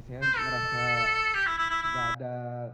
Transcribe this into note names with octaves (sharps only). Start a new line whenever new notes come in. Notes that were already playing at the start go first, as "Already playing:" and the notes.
C5
A4
G4
E4
E4
E4
E4